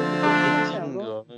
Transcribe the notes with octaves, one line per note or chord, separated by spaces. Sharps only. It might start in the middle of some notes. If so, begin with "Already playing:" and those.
Already playing: D3 F3 A3 C4
D4